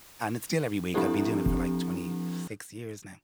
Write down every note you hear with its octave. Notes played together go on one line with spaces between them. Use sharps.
F3 C4 D4 E4 G4 A4